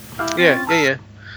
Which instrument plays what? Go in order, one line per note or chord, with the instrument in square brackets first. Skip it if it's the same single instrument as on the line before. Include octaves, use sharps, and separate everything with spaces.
[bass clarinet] E4 [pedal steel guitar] G4 A4 F5
[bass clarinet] C4 [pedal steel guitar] C#4 F4 [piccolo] A6
[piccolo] A5 [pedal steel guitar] A#5 E6 F6